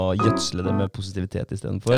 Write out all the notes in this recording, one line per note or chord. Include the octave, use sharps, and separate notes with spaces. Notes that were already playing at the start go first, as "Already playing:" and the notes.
F#2 F#3 C4 E4 D#6
B2 A3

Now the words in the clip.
gjødsle det med positivitet istedenfor.